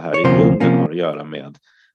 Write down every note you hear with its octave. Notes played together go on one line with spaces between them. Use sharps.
C#5
D2 C3 F3 A#3 C#4 C5
C3 F3 A#3 C#4